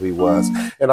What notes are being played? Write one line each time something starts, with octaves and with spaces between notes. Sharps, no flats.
D4
F#3
A#3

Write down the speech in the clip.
he was, and